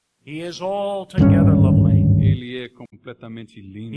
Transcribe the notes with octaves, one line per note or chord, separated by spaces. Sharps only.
D1 G#1 G2 C#4